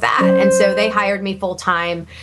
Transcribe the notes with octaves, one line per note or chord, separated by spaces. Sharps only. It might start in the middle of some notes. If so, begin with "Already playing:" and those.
F#3 C#4 C5